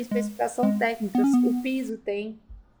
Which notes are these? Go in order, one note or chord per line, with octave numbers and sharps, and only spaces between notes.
G#3
G#3
B3
C#4
B3